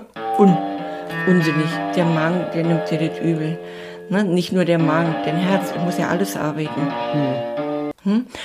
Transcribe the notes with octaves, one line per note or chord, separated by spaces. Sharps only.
A2
G2
F2
E3
E3
G2
A#2
F2
F2
C#3
A2
G2
F2
G2
F2
G2
A#2
C#3
A#2
D3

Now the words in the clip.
un, unsinnig. Der Magen, der nimmt dir das übel. Ne? Nicht nur der Magen, dein Herz, muss ja alles arbeiten. Hm. Hm?